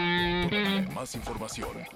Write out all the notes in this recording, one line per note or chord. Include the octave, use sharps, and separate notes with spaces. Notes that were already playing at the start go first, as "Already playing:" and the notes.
Already playing: F3
G#3
G3